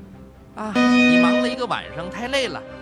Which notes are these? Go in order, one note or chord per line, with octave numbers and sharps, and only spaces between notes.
B3 D#5